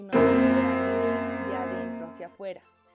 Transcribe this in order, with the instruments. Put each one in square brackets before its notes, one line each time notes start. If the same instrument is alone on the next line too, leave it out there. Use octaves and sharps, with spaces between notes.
[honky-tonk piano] F#2 A#3 C4